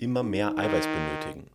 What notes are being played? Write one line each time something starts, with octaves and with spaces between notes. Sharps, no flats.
D#4
D#3